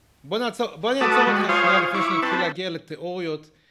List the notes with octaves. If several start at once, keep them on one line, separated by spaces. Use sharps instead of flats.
A3 F#4 B4 A5 D6 D#6
G3 G#3 F#4
F4 C5 C#5 F5 G#5 D#6
E4 C#6 D6
C4 B4 A5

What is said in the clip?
בוא נעצור, בוא נעצור אותך שנייה לפני שנתחיל להגיע לתיאוריות.